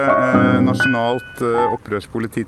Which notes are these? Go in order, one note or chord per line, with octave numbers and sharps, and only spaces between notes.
C#5 D#5 E5 C#6
G2 A#2 C4 D#6 F#6
F#6 D#7
G#5 A5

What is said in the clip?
eh, nasjonalt eh, opprørspoliti